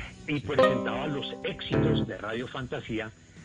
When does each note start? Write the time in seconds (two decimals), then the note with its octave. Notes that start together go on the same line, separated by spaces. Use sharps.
0.59 G3 C4 C5 D#5
1.72 D2 A2 C3